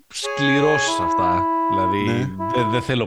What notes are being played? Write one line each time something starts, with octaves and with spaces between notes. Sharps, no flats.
G#4 C#5 G#5
E4
E4